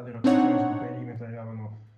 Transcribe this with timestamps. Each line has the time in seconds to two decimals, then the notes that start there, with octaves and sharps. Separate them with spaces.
0.24 C4 D4 D#4 C#5 F#5